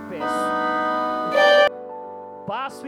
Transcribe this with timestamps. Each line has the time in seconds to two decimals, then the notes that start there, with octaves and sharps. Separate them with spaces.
0.20 B3 D#4 B5
1.34 D5 G5